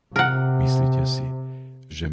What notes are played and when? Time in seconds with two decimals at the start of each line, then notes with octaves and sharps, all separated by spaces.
0.16 C3 A#4 F#5